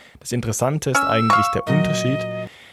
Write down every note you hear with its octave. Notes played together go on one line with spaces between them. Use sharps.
C#4 E6
F5 C#6
A#2 F#3 D#5 A#6